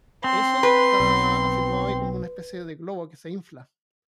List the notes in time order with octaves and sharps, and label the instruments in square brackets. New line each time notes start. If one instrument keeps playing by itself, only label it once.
[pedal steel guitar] C4 [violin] C6
[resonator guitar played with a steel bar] B4
[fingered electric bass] B1